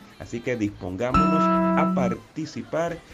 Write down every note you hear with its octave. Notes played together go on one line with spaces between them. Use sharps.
F#3 E4 E6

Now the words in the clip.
Así que dispongámonos a participar